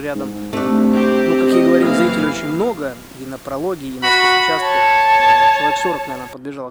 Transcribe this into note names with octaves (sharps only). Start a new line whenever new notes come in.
G#2
C3 A3 D4
C4 G4
D#5
F#1 E3 F5
F#4 B5
C#5 A5